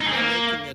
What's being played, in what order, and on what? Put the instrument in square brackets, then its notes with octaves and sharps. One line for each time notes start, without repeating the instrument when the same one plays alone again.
[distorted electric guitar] D#4
G#4
C4
A#3